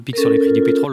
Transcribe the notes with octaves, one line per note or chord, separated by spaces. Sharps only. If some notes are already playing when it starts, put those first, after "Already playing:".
A#4
C#4 A4
C#4
F4
F4